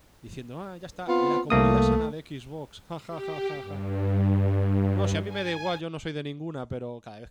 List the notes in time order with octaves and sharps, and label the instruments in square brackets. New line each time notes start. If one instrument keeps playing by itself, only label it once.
[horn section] B3 C4 F4
[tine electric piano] C2 A#3 D#6 [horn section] A3
[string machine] G4
G2
G#5